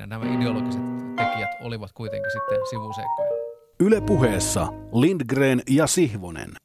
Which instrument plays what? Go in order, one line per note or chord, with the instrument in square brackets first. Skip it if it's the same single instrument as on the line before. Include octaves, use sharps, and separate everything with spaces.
[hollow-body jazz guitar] B2 [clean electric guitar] B3 G4 A#4
[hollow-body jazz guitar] C#5 G5 C6 [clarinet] F5
[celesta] C#5
G6
C#6
C5
C6
B5
G5
A#5
D5
A#4
[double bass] G#1 D#4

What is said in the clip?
ja nämä ideologiset tekijät olivat kuitenkin sitten sivu sivuseikkoja. Yle puheessa Lindgren ja Sihvonen.